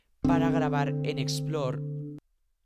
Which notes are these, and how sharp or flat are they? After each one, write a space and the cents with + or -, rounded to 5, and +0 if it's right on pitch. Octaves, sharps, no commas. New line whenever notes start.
D3 +0 C4 +0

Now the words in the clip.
para grabar en Explore,